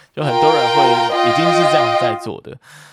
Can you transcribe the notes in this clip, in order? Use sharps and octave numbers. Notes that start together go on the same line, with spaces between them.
F4 A#4 G5
F4 D#5 G5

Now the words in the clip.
就很多人会已经是这样在做的，